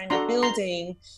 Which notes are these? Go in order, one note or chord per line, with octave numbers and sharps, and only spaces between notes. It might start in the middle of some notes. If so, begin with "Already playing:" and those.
D4 F#4 A4 A#5 C6
A#5 C6